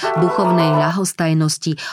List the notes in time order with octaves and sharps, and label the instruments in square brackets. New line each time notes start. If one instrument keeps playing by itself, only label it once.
[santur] F#4 G4 A4 E5
A3 F5 C#6
B4 E5
A5 A#5 D6
C5 F#5 C6
E5 A5 B5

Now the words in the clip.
duchovnej ľahostajnosti,